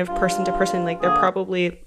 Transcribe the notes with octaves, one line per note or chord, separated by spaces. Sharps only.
G2 F4
D3 A#3 G#4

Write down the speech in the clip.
of person to person like they're probably